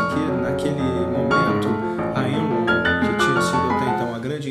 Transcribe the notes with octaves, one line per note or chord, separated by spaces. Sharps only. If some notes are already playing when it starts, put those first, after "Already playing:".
Already playing: F1 C#6 F6
F2
F#3
C#3
F1
F2
F#3
C#3
A1 C#6 F6
G#2
A3
F3
A1
G#2
A3
F3
F1 F6 G#6
F2 F#6 A6
G#3
F3 D6 F#6
F1 C#6 F6
F2 A5 C#6
G#3 G#5 B5
F3 F#5 A5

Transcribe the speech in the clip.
aqui, naquele momento a Enron, que tinha sido até então a grande